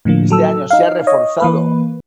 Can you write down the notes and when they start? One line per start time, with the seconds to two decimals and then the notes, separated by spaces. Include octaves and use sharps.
0.05 A2 D3 F3 A#3
0.30 F#3 A4 E6
0.70 D#4 F5
1.07 C#5 D#5
1.40 E3 A#3 B4